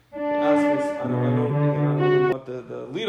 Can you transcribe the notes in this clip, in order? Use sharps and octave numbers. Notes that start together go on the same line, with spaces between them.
D4
B2
D3
F#4